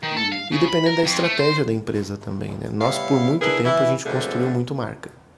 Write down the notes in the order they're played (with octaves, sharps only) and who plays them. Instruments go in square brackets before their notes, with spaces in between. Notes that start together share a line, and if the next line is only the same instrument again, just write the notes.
[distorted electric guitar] D#3
A4
F5
C#3
B5
A#4
F2
A3
C5
[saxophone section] G3 B3 E4 C#5 F5
D4 E4 G#4 A#4 B4
E3 E4
F2 B2 D3 G#3 A3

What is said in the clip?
Uhum. E dependendo da estratégia da empresa também. Né? Nós, por muito tempo, a gente construiu muito marca.